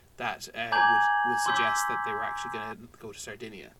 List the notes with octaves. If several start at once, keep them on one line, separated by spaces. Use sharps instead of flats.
G#5 A#5 D6 G6 G#6 F#7
C6 D6 E6 G6 B6